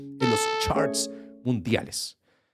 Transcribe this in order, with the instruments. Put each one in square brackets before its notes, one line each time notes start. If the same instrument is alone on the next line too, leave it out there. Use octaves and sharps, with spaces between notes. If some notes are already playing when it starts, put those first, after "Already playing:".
Already playing: [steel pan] C#3
[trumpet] A4
[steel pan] A3 C#4 G#4 C#5